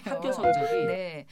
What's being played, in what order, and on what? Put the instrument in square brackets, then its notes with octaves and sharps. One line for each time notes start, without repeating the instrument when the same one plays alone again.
[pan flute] C#5
C5
[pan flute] B4 [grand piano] F5
[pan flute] A4
A#4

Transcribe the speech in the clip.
학교 성적이? 네.